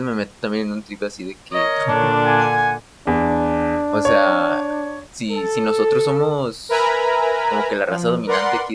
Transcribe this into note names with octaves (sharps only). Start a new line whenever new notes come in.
A#4 C#5 D#5
A#2 D3 D4
F#5 G#5
E2 D4
C#5 D5
A4
A#4 B4 E5 G#5 A#5 B5
F3
A#4 B4 D5 F#5 C6